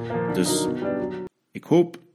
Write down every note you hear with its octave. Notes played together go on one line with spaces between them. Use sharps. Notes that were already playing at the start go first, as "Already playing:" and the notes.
Already playing: A#2
F3 A#3
D3
F#3 A#3 D#4
B2
G3 B3 D4
F#3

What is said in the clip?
Dus ik hoop